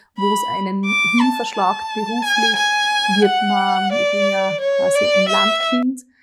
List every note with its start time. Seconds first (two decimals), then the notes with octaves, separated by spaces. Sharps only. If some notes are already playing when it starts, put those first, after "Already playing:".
0.18 B5
0.86 D6
1.20 A5
1.55 A5
2.22 G#5
2.56 G#5
3.25 F#5
3.92 D5
4.61 C#5
4.95 D5
5.29 E5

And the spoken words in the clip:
wo es einen hin verschlagt beruflich, wird man, ich bin ja quasi ein Landkind,